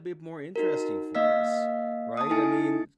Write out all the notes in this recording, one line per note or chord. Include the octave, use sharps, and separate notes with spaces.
D#4 F#4 A#4
A#3 D#5 F5 E6 B6
A5 D#6
D#4 E4 A4 G#5 A6 C#7